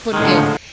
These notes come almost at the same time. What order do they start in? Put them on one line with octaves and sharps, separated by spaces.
D#3 G#3 A2 D3 F3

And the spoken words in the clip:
Porque